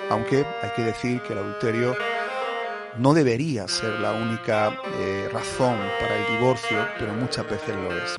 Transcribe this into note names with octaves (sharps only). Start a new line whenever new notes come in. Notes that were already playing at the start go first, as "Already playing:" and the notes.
Already playing: G3
A#3
G#3
G#3
A#3
G#3
C4
A#3
G#3
F3
C4
C4
G3
G3
F3
C4
A#3
A#3
G#3
F3
D#3
D3
D#3
D#3
D#3
D#3
D3
F3